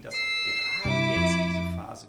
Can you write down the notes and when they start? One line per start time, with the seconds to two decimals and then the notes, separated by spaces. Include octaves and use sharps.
0.13 E6 C7
0.85 C2 G2 E4 D6
1.16 F2